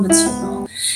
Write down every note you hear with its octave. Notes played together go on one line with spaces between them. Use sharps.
C#2 E4
B3
G3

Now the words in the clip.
material.